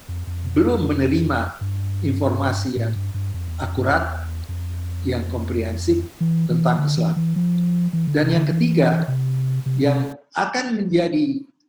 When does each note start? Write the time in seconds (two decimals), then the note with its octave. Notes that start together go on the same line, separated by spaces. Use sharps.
0.09 F2
0.27 F2
1.61 G2
2.76 A2
2.96 G2
3.14 G2
3.34 F2
3.48 E2
3.63 F2
3.77 G2
3.91 E2
4.49 F2
6.20 E3
6.50 E3
6.78 D3
6.97 E3
7.16 E3
7.36 F3
7.93 E3
8.07 D3
8.22 C3
8.36 D3
8.51 E3
9.08 C3
9.66 C3
9.84 C3